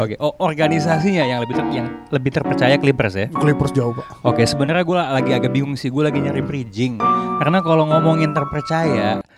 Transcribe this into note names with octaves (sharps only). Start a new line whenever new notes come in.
G2 E3 G3 A#3 F#5
G5
A#5
E2 D3 A#3
D3 F#3 C#4 E4
B2 F#3 C#4 C#6
D3 A#3 D4
D3 G3 B3 E4
F#2 E3 G3 B3
B2 F#3 A#3 D6
C#3 G3 B3 E6
C#6
G2 E3 G3 B3 D4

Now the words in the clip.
Oke, oh, organisasinya yang lebih ter- yang lebih terpercaya Clippers ya. Clippers jauh, Pak. Oke, sebenarnya gue lagi agak bingung sih. Gue lagi nyari bridging karena kalau ngomongin terpercaya,